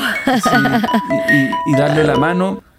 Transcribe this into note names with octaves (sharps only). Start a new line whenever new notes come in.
C#7
D#6
F#6
B5
E5
A#6
B5
E5
A#4
B5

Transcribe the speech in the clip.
darle la- sí, y, darle la mano.